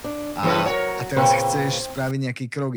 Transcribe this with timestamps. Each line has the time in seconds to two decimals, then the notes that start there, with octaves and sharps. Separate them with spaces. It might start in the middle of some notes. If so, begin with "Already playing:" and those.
0.04 D4
0.43 E2 C#3 E3 A3 E4 B4
0.66 F#3 A#4 C#5
1.16 A#2 C#3 C4 B4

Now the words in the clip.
A, a teraz chceš spraviť nejaký krok.